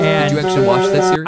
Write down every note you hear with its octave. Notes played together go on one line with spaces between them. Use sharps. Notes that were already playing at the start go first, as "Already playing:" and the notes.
Already playing: G3
F#3
G3
F#3
G3
F#3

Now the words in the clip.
And Did you actually watch that series?